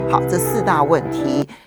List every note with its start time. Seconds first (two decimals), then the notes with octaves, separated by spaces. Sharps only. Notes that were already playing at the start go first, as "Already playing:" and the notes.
Already playing: C2 C3 E3 B4
0.36 A4
0.45 G#4
1.05 E4
1.18 D4